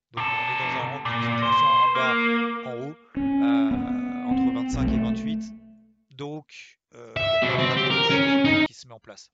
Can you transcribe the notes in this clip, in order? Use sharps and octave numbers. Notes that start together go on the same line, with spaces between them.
C3 A4
A#2
B4 C5
A#3
C#4
B3
C4
B1
A3
E5
B2
C4
G4
A#4
C#4
D#4